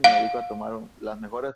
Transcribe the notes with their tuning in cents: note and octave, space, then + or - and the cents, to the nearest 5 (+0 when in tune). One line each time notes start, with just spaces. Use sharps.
F5 +20